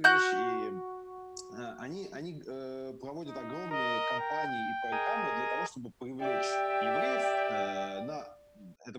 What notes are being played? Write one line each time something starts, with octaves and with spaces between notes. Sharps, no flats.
F#4 F#6 G6
D#4
A#4 D#5
G5
G#4 A#4 D#5
G4 D5 E5 G5